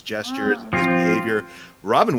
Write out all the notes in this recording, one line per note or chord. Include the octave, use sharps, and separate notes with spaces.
F3 C4 F4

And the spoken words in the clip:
gestures Oh. and his behavior. Robin